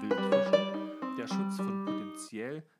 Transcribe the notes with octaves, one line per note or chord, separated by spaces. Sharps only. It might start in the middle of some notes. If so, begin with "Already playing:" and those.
Already playing: C4
B4
G3
C#5
G3
D5
D#4
C4
G3
G3
D#4